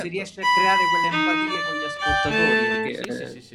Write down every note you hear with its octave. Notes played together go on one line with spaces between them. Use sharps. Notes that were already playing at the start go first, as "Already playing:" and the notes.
B5
D#4
D5
D5 G5
A3 A5